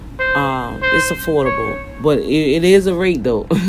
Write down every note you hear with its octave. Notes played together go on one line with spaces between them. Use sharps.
C5
C5
C#5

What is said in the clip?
Um, it's affordable, but it, it is a rate though.